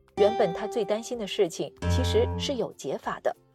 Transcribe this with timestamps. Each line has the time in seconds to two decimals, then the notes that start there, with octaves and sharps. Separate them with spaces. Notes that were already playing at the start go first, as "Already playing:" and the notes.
0.17 G4
1.82 F2